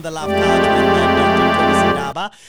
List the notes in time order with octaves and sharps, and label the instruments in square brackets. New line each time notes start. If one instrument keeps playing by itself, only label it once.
[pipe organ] F2 G#3 A3 G4 D5